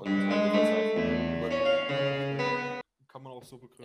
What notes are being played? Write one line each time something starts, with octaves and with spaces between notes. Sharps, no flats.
G2
G#3
A3
E2
C#4
F5
C#3
B3